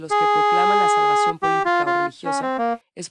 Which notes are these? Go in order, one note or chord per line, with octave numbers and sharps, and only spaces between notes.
G#4
G4
F4
F4
C#4
C4
A#3